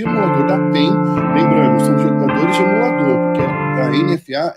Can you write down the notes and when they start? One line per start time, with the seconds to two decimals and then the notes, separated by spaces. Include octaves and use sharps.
0.05 D3 F3 D4 A4 C5
1.17 D3 A3 C4 A4
2.29 F3 D4 G4 C5
3.39 D3 G3 F4